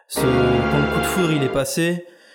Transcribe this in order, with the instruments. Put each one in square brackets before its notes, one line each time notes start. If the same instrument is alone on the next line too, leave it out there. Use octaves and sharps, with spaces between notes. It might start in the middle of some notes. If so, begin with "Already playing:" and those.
[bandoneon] D2 [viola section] E3 A3 F5 [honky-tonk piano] G#3 C#4 A#4 [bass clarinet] G4